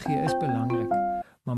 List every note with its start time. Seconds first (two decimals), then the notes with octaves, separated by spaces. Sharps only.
0.06 C4 G5
0.27 F4 C5 G5
0.49 C4
0.70 F4 C5
0.91 G3 F5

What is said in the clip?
gee is belangrik, maar